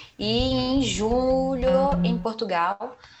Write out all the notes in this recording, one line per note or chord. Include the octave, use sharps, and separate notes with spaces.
B2
G#2
B2
A#2
B2
F#3
F#3
F3
F3
F#3
F3